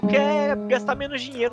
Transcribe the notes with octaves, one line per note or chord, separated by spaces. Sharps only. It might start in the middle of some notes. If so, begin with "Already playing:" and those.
G#3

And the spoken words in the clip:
quer gastar menos dinheiro